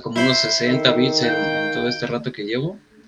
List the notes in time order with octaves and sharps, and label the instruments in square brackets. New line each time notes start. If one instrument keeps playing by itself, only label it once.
[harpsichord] E4 C5
[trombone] D#3 [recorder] A4
[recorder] F5 [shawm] G5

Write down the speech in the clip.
Como unos 60 bits en, todo este rato que llevo.